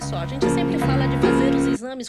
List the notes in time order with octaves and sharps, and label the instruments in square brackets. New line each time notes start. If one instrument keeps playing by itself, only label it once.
[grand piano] C#2
C#3 F3 A#3
C#2
C#3 F3 A#3